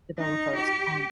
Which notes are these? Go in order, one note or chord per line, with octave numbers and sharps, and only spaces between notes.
D#4
G4